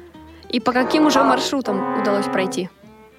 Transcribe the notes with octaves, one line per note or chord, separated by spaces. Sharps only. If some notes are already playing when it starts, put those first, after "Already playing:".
G#1 A#2 F3 F#3 D#4 F#4
C#3 B3 C4